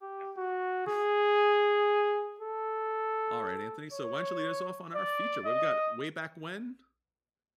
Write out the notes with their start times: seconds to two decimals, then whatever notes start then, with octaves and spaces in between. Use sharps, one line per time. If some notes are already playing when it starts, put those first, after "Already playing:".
Already playing: G4
0.37 F#4
0.87 G#4
2.40 A4
3.93 C#5
4.95 D5
5.46 D#5